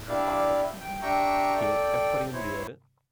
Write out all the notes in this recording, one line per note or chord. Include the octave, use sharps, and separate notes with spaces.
D4 E4 G4 D5 E5 F5
G5
D4 G4 E5 G5 A#5 C#6
A4 D5 G5
E4 C5 C#5